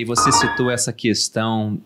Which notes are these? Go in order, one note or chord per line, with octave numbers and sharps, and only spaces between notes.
D#6
D6
A#5
G#6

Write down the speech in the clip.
E você citou essa questão.